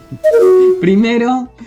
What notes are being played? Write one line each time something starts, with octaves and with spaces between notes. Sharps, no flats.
D#5
A#4
F#4